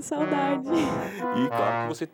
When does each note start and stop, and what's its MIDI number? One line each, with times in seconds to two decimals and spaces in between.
0.17 0.57 51
0.17 0.57 54
0.17 0.57 62
0.66 1.06 40
0.66 1.06 44
0.66 1.06 52
0.66 1.06 53
0.66 1.06 56
0.66 1.06 60
1.19 1.45 59
1.19 1.45 65
1.19 1.45 71
1.50 1.88 46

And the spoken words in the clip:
saudade. E claro que você,